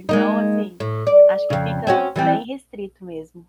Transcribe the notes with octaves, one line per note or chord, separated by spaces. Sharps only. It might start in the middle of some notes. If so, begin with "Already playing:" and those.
G#3 A#3 D#4
A2
D5
F2 C#3
C4 C#4 F#4
E3 G3 C4